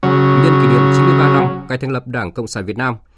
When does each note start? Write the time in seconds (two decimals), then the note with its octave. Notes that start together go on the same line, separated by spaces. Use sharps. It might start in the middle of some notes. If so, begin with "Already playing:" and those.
0.03 C#3 F#3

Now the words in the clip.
Nhân kỷ niệm 93 năm ngày thành lập Đảng Cộng sản Việt Nam,